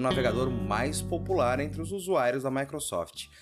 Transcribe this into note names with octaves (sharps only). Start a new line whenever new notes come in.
G1 F#3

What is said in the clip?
navegador mais popular entre os usuários da Microsoft.